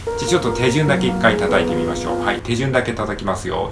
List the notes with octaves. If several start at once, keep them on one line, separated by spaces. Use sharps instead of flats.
A#4
F4
A#4
A#4
F#3
A#3
G#4
B3
F4
B3
F4